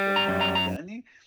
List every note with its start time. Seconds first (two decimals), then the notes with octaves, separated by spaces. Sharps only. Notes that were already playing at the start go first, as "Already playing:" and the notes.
Already playing: G3
0.16 A#5
0.28 F#2
0.41 A#5
0.55 A#5